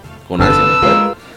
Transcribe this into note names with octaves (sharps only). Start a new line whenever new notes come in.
G1 F2 D3 B4 A5 E6
G#3 F4 A#4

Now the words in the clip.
con ansia lo espero.